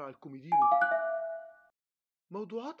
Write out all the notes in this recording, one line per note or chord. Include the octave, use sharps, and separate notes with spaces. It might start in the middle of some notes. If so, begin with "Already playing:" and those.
G#5
D6
F5
F#6
E5